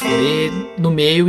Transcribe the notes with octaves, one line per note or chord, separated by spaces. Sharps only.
A3 C4 G4 A#4